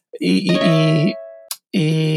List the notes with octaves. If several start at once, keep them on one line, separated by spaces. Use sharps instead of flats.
D#5
C#5
E5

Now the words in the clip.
Y,